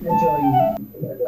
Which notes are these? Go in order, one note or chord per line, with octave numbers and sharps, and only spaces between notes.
A5
G5
F#5
E5